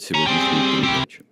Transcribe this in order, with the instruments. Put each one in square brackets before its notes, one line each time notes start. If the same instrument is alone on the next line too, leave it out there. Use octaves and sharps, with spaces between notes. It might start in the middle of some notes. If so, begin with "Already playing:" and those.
[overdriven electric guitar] C#4 [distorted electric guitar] A#5
[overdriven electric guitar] G3 G#4 [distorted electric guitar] C4 G5
[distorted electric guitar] C4 E4 [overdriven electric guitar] G4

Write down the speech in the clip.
в сегодняшнюю передачу.